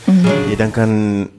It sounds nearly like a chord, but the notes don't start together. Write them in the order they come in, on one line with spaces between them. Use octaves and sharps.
C#3 F#3 D4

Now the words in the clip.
Mm. Jy dink aan